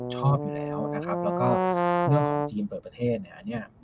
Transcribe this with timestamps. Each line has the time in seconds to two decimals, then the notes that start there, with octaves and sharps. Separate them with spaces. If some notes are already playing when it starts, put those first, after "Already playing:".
Already playing: B2
0.36 D3
1.05 F3
1.39 F#3
1.74 F3
2.09 D3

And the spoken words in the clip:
ชอบอยู่แล้วนะครับ แล้วก็เรื่องของจีนเปิดประเทศเนี่ยเนี่ย